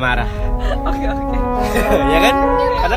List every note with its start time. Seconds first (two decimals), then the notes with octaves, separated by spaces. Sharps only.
0.11 G#3
0.40 B3
0.69 C#4
1.28 B3
1.57 G#3
1.85 C#4
2.44 B4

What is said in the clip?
marah Oke oke Ya kan? Karena